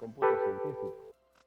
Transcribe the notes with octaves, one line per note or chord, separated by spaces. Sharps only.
G4 A4 B4